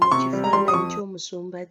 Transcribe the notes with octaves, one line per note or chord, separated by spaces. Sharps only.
C6
C3 C#6
G3
A#5
G3 C6
D#6
F2 C#6